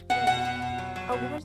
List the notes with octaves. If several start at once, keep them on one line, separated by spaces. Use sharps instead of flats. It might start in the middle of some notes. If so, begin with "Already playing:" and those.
B2 F#5
B2 F#5
B2
B2
F#3
F#3
B2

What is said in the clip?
crianças. Algumas